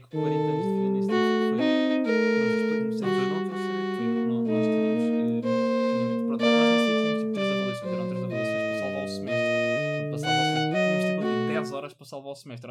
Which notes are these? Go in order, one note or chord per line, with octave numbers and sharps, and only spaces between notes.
D#3 A4
G3
A3 F#4
C4 D#4
A3 A#4
G3 F#4
G3 F#4
A#3
A3 D#4
A#3
A#3 C5
A#3 D5
A3
G3 D5
F#3 C5
A2 D#5
G2
A#2 D#5
D3
D#3 F#5
F#3 D#5
A3 F#4